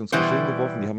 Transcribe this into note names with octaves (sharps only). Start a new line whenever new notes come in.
B2 E3 G3 C5